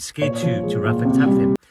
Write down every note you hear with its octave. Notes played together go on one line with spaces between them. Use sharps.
A#2 C#5
F3
G#3
A#2
C3
G3